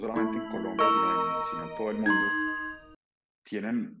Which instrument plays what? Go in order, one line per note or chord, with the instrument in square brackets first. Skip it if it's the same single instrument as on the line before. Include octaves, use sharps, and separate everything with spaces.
[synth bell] A3 E4
[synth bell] A#4 D#5 A#5 [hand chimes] C#6 E6
[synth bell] D#4 [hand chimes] C6 G#6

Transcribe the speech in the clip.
solamente en Colombia, sino en, todo el mundo, tienen